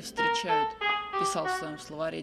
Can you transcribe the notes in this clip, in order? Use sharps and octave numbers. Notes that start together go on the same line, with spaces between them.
A#4
A4
G#4
G4
F#4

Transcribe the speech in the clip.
встречают, писал в своем словаре